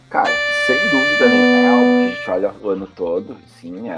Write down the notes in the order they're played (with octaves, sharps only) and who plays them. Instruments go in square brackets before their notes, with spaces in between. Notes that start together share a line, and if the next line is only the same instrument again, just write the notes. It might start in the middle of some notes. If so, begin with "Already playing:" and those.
[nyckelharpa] D5
[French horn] B3